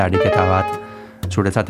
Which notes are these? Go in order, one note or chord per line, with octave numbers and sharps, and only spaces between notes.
A4
D5
D#5
G#4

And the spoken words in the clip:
ariketa bat. Zuretzat